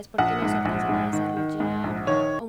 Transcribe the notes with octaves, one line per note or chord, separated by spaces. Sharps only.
A#1 F#5
G#2
A#1
G#2
D#3
D#3
G#2
A#1
D#3 C#5